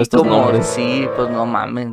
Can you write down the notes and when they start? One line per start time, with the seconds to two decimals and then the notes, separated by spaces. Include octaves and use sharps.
0.24 A2 E3 D5 E5
0.41 A#4 C5
0.57 A4 B4
0.69 B4 C#5
0.79 C5 D5
0.90 B4 C#5
1.02 C5 D5
1.13 C#5 D#5
1.24 C#5 D#5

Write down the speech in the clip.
así estos como, nombres. sí, pues no mamen,